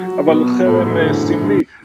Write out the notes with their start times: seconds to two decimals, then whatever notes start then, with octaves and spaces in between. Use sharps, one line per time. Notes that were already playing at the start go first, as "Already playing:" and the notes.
Already playing: F#3 F#4
0.27 B2 B3
0.65 A2 A3
0.76 G#2 G#3
0.85 F#2 F#3
0.95 D3
1.04 E3
1.43 D3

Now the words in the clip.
אבל חרם סמלי.